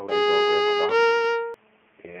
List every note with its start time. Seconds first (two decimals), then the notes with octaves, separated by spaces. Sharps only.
0.11 G#4
0.91 A#4